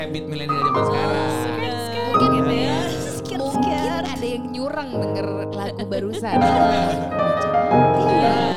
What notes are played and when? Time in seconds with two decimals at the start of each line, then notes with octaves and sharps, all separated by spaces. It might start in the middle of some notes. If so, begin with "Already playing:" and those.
Already playing: F2 D#3
0.49 D#6
0.62 D6
0.74 G#2 D#3 C6
2.14 F2 C3 D#3 D#6
3.54 F2 D3 G#5
4.93 G#2 D#3
6.32 F2 D3 G5
6.41 F5
6.51 D#5
6.60 F5
7.11 D#5
7.19 D5
7.37 D#5
7.54 F5
7.71 F2 C3 D#3 G#5
8.06 G#5
8.23 F5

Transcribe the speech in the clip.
habit milenial zaman sekarang. Mungkin gitu ya. Mungkin ada yang nyurang denger lagu barusan. lagu macam apa ya? Iya.